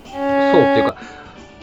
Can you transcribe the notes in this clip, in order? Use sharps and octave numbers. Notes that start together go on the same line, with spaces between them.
C#4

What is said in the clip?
そうっていうか、